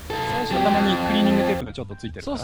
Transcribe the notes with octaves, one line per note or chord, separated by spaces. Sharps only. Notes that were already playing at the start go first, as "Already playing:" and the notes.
D#4 A4
F#3 G4
F2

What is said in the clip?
最初に頭にクリーニングテープがちょっとついてるから、ね。